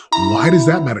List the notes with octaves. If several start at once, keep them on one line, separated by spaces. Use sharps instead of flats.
E4 A#5